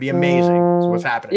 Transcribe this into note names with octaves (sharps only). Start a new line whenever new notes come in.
F3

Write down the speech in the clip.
be amazing. So what's happening?